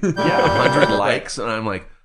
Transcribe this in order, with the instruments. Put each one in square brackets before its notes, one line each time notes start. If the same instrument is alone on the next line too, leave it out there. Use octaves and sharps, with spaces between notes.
[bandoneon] A#2 G3 G6